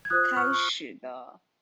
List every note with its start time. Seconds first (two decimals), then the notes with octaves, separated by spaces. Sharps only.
0.05 G#6
0.10 F4 C5 D#6 F#6
0.36 C#6 F6
0.51 C#6